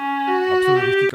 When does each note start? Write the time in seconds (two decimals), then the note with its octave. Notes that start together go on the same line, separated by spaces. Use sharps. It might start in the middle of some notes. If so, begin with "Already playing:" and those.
Already playing: C#4
0.27 F#4
0.79 G4